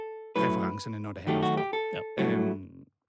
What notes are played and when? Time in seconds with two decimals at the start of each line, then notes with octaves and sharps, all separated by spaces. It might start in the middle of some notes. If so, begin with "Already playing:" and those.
Already playing: A4
0.36 F#2 F#3 A3 E4 B4
1.27 D#3 F#3 A3 D#4 G4
1.42 F#4
1.57 G4
1.73 A4
2.18 G2 F#3 A3 E4